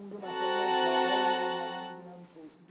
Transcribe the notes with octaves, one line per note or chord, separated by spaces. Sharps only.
C4 F#4 A4 A5 A#5 F#6